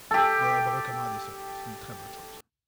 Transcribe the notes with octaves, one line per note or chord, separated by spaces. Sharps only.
G4 A4